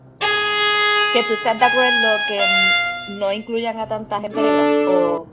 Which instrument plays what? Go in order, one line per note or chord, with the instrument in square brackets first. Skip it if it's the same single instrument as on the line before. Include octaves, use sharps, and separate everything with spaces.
[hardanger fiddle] G#4
G#5
F5
[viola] D4 A4